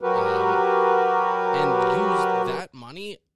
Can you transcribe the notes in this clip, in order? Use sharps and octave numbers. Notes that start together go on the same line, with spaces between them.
F#3 F#4 G4 A#4 B4